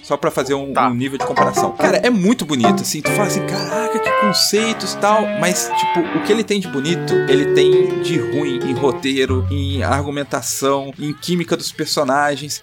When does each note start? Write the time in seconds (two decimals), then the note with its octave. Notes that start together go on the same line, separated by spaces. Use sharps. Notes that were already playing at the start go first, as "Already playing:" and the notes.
1.20 B4 F#5 D#6
1.36 C2 B4 G5 A#5 C6
1.57 F4 G4
1.80 D3 F#3
2.64 C#3 G3 F4 C#6
3.05 D3 C4 F#4 G4 D5
3.71 A4 D#5
4.06 C5 E5 F#5
4.56 C#2
5.09 G#3
5.53 A#2
5.70 F#4 A5
6.04 F#3 D4
6.64 B3
6.88 D3
7.09 F#4
7.28 F#3
7.72 F3
7.90 F4
8.13 A#4
8.32 F4
8.61 G#4
8.76 F3
9.29 F#2